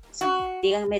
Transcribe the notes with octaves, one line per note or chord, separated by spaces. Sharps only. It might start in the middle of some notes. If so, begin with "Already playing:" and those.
F#4